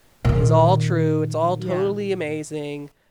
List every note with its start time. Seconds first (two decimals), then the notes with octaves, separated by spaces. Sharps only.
0.25 A#2 D#3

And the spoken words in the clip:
is all true. It's all Yeah. totally amazing.